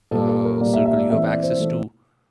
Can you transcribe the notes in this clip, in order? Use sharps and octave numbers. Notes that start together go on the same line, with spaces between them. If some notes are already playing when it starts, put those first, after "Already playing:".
A#2 G3 A#3 A4
A4
A#4
A#2 G3 A#3 D5
E5
E5
D5
E3 A3 C4 E5
D5
C5
E3 A3 C4